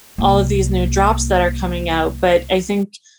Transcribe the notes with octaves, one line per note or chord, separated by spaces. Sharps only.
C2 A#3